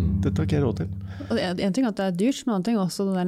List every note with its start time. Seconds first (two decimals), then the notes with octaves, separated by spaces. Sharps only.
0.01 E2 G2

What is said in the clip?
Dette har ikke jeg råd til. Og en, ting er at det er dyrt, men en annen ting er også det